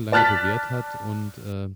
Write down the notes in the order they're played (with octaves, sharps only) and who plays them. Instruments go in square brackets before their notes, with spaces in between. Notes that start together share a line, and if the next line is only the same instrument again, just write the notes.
[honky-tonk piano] D5 A5 F6 F#6 A6 B6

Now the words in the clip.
lange bewährt hat. Und äh,